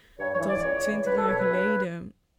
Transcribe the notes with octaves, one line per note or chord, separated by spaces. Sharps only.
G2 C#5
C#5
E3
D5
C#2 C#5
C#3 E3
C#2 B4
A4
B2 C#5
B4
G2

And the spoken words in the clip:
dat 20 jaar geleden